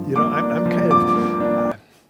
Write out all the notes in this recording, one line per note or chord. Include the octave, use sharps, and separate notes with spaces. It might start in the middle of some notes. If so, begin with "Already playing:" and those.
Already playing: G2 F3
A#3 D6
D4
F3
G2 D6
A#3
D4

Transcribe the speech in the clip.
You know, I'm, I'm kind of uh,